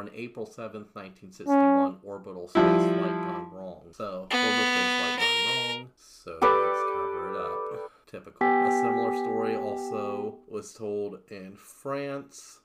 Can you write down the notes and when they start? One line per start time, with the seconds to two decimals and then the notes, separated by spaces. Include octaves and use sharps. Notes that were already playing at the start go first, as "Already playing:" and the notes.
1.48 C#4
2.55 F3 G3 E4
4.30 B3
5.19 A#4
6.42 G4 A4 B4 D5
8.41 B3 G4 G5 G#5 B6